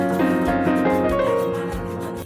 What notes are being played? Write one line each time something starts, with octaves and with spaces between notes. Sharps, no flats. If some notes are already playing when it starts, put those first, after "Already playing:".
Already playing: F#2 F#3 C#4 F4
F#2
C4 D#4
F3
F3 C#4 F4
F#2 C4 D#4
F#2 G#4 C5
A#2 D#5
C#5
C5
A#2 A#4 C#5
F3
F3
A#2
A#2